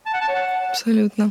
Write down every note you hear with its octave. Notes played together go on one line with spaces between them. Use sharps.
A5
F#5
A5
C#5
F#5